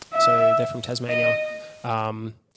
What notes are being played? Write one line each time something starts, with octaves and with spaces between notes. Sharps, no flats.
E5
D#5